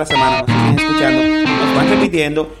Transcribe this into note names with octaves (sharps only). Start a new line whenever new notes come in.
E5 A#5
A#2 D#3
D#4
A3 C4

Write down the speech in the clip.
la semana nos siguen escuchando y nos van repitiendo